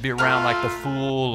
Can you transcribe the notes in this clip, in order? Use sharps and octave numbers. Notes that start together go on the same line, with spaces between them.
A3 F4 A#5 F6 F#6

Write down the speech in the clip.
be around, like the fool